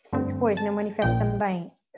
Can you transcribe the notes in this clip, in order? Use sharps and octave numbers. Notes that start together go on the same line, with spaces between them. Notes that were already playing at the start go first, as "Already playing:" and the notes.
G2 D3 A3 C4
A5
A#1 A#2 F3 G5